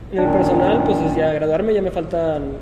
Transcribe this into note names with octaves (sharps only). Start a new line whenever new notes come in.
F#2 A#2 D#3 D4